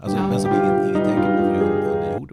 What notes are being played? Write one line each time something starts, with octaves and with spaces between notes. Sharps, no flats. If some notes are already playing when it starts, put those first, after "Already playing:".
G1 G4
G1
G4
G1 F4
G1
G3 D#4
G2 F4
G2
G#4